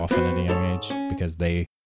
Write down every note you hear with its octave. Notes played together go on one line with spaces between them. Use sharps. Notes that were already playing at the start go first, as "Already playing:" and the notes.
B3 C4 F4 F#4
G#2 A4 C#5
C#4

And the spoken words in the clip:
often at a young age because they